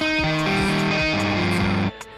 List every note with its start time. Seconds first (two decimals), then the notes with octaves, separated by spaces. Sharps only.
0.01 D#4
0.24 D#3
0.46 G3
0.68 D#3
0.91 D#4
1.13 G2
1.36 F3
1.58 G2